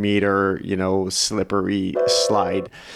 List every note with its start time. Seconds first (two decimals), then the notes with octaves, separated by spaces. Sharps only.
1.95 F#4 B4 C5 D5 E5